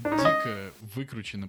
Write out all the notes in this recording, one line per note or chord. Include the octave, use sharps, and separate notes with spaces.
D4
D#4
C#4
D#5